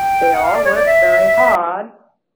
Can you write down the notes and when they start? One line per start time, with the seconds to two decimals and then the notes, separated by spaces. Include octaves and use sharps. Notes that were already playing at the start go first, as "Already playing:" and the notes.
Already playing: G5
0.34 F#5
0.44 F5
0.55 D5
0.65 C#5
0.75 D5
0.86 E5